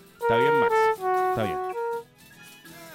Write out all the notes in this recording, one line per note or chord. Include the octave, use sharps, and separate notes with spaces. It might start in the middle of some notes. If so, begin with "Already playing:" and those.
A#4
A4
F#4
F#4
A#4